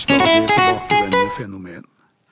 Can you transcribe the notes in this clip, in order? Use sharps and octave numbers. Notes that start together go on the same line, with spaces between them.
C#4
F#4
E4
G#4
F#4
G#4
B4